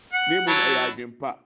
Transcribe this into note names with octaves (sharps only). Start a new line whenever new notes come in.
F#5
F#3 E4 A5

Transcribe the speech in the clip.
na emom ɛyɛ adwempa.